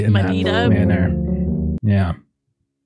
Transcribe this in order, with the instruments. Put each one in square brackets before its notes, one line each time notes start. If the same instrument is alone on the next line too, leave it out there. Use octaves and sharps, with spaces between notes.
[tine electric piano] F#2
F#3
F2
F3
D2
F#3
D#2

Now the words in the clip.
in Muddied that up. manner. Yeah.